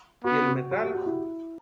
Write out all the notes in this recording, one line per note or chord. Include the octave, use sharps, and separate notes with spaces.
B3 F#4
F#4
F#4
G4
F#4
E4